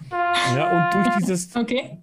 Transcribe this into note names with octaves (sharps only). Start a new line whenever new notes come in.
F4
F4